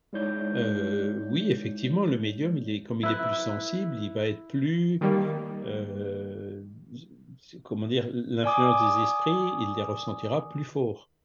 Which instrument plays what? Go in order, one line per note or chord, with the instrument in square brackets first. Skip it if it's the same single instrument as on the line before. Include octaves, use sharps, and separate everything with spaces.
[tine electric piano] G#3 D#4 E4 C#5 D5 G6
[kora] E4 B4
[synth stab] D#3 G3 A#3
[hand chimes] D5 G#5 D6 D#6